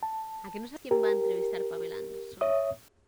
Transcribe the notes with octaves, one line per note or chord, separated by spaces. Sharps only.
A5
G4 A#4
C#5 E5 D#6